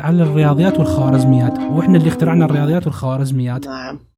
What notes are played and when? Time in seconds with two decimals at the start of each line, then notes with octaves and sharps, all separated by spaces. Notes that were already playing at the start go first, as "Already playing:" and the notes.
0.10 G3
0.25 G3
0.40 F#2
0.56 D#4
0.71 D#4
0.85 D#4
1.01 C4
1.17 C4
1.32 C4
1.47 C4
1.61 D#4
1.76 C4
1.93 B3
2.07 B3
2.22 C3
2.38 D#3
2.53 D#3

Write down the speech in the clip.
على الرياضيات والخوارزميات نعم. وإحنا اللي اخترعنا الرياضيات والخوارزميات نعم